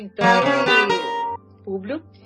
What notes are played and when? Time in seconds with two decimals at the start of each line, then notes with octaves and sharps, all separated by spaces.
0.21 F#3 A#3
0.42 C3 C#4
0.66 B3 G4
0.90 A#4